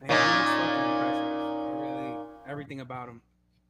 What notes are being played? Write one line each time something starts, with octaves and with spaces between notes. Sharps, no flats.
A#2 C#4 D#4